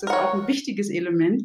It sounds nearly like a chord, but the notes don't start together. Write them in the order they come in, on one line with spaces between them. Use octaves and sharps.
A#4 F#5 C#5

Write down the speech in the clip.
Das ist auch ein wichtiges Element.